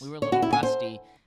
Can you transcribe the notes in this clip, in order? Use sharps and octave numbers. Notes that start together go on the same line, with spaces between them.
C#5
F#4
E4
G#5
C5